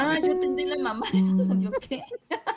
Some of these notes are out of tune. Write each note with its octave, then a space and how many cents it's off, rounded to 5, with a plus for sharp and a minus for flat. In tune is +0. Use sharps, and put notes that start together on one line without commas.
F#4 -15
F#3 +35